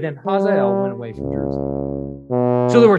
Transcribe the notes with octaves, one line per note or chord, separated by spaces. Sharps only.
G3
C#2
B2